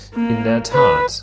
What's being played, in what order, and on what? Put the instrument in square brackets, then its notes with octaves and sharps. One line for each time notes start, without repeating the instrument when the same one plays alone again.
[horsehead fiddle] A#3
B4